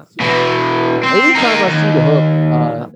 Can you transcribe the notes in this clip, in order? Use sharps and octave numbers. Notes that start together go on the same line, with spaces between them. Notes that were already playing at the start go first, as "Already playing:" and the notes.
B2 E3
C4
A#3 D#4
D#2